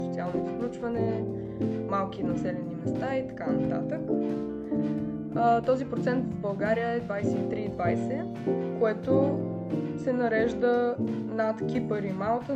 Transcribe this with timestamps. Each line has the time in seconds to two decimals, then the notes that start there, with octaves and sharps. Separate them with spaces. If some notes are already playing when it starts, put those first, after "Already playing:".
Already playing: C3 F3 C4
0.34 G3 C4 F4
0.97 A2 G3 A#3
1.59 A2 A3 C4 F4 A4
2.21 C3 D#3 G3 A#3 D4
2.85 A#2 G3 C4 D#4
3.47 C3 D#3 A3 C4
4.08 A3 D4 F4 A4
4.71 D#3 A3 D4
5.35 D3 A3 D4 F4 A#4
5.97 D3 F3 A3
6.59 F3 A#3 F4 A#4
7.22 A#2 G3 C4 F4
7.84 A#2 G3 A#3
8.46 F3 C4 G4 A#4
9.09 A2 F3 C4 D#4 G4
9.71 D#3 A#3 D4 F4 A#4
10.35 G3 C4 F4
10.97 A#2 A3 D4 F4 A#4
11.60 D#3 A#3 D#4 G4